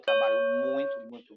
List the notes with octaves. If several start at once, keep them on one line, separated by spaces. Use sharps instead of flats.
C#5